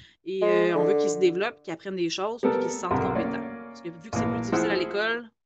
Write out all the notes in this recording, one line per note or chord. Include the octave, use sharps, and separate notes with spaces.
G#3
D3
G3 B3 A4 A#4
B1 F2 D3 G3 A#4
A#3 C#4 D5
A#1 E3 A#3
F3 E4 G#4 C5 F#5 E6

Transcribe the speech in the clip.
et euh, on veut qu'il se développe, qu'il apprenne des choses, puis qu'il se sente compétent. Parce que vu que c'est plus difficile à l'école,